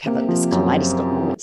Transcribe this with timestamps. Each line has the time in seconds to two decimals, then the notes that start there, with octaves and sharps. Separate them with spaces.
0.06 C3 A#3
0.29 F3
0.52 F#2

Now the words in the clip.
have a, this kaleidoscope moment,